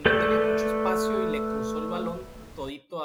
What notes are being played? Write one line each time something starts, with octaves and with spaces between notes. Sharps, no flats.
A3 A4 B4 D5 G6